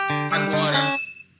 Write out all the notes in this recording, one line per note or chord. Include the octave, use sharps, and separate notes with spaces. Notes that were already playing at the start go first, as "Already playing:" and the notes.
Already playing: G4
D3
G3
D3
C#4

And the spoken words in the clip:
Agora,